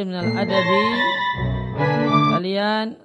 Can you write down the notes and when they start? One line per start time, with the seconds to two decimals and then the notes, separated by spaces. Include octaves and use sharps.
0.20 A#2 A3 C7
0.50 C#5 A5 C6 A#6
0.93 B5 A6 A#6
1.33 B1 F#2
1.76 D3 A#3 D4 B4 G#5 B6
2.07 D3 A3 D6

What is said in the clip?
minal adabi. Kalian